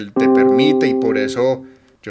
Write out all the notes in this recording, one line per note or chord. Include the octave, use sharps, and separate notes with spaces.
C4 G4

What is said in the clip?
te permite y por eso yo